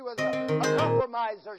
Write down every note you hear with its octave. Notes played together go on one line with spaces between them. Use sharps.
C4 D#5
C4
D#3
G#3 C5
A#2